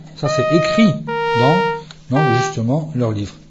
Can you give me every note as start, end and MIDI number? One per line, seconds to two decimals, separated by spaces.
0.25 0.96 75
1.08 1.79 70
2.15 2.50 67